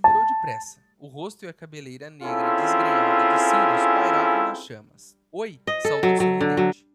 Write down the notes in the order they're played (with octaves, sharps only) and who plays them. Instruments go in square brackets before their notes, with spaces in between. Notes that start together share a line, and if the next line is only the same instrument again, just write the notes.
[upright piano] A5
[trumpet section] C4 C#4 E4 F4 G#4 A4
[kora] D#5
A4
F#3
F#3
D3
F#3